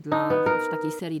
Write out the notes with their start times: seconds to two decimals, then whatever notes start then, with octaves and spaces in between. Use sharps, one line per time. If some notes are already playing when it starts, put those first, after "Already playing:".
0.12 D#4
0.30 B3
0.46 A#4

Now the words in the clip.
dla, w takiej serii